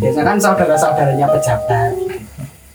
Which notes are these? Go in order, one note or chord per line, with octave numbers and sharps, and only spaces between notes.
A#4
D#5
G5
F#5
D#5
G4
F#4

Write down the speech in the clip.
biasanya kan saudara-saudaranya pejabat gitu.